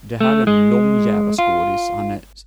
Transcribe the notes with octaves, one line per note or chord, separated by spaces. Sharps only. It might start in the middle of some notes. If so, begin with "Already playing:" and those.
A3
G#3
F4